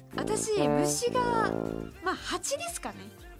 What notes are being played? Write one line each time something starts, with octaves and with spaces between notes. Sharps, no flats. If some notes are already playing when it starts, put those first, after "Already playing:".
A1
D3
A1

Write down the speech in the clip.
私虫がまあ蜂ですかね。